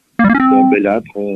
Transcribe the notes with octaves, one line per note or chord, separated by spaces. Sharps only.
A#3
G3
A#3
C#4
C4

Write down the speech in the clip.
d'un belâtre